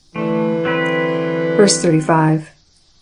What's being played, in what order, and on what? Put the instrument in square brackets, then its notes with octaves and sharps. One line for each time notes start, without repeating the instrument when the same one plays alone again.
[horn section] D3 E3 [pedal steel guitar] A3
[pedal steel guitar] F#3 C4 B4